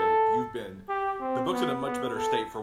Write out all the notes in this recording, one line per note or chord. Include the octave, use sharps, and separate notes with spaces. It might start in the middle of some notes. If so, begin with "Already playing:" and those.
Already playing: A4
G4
C4
B3
B3
A4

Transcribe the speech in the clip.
it you've been the book's in a much better state for